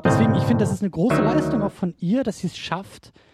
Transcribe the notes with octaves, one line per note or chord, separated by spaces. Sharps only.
G1 C2 A2 C4 D#5
D2 D#3 F#3 D#4 E5